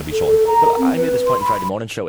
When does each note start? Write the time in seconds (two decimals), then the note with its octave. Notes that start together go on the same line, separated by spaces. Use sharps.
0.12 A4
0.27 A4
0.47 A#5
0.65 A#4
0.78 C4
0.96 B4
1.27 C6
1.41 B5